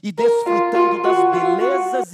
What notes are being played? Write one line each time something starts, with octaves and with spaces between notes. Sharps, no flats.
A#4
F4
F4
F#4
F4
F#4